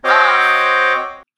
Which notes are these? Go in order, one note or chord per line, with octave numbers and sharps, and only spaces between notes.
C4 F#4 C5 C#5 D#5 D6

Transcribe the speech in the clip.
Um,